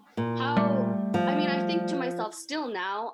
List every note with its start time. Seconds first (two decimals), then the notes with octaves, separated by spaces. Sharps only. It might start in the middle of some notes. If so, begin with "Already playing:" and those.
0.17 A#2
0.57 G3 A3
1.14 F3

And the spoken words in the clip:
how. I mean, I think to myself still now.